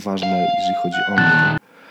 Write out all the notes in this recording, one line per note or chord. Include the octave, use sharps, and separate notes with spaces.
F5
F#5
A#2 D#3 A5 F#6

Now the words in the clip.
ważne, jeżeli chodzi o mnie,